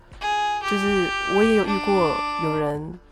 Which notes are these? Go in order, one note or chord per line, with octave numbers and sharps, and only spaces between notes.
G#4
G4
D4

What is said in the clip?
嗯、就是我也有遇过有人